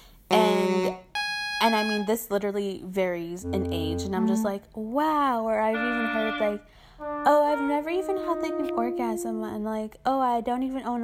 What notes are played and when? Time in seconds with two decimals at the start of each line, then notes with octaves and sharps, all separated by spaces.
0.31 F#3
1.15 G#5
3.42 F2
4.16 A3
5.72 A#3 D4
7.00 D4
7.47 A#4
7.79 D#4
8.13 F4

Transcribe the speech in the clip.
And and I mean this literally varies in age and I'm just like, wow, or I've even heard like oh, I've never even had like an orgasm and like, oh, I don't even own